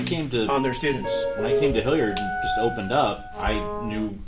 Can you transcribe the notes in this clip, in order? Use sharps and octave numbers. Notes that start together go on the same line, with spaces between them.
A#5
A#5
A#4 C#5
G#4 E5
F#5
G#3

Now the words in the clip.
um, came to on their students. when I came to Hilliard and just opened up, I knew